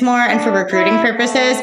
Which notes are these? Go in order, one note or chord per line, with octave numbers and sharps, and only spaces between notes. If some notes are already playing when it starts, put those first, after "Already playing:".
D4
E4
A3